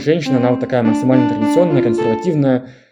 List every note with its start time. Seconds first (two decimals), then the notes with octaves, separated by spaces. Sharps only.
0.26 C4
0.84 D4
1.12 D4
1.42 D4
1.71 F4
1.98 A4